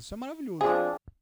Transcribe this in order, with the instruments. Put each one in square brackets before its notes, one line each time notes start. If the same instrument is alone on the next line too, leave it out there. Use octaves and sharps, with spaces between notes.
[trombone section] F3 C4 D4 [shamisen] G#4